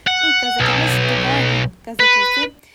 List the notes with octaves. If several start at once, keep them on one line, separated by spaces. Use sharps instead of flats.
F#5
B1
B4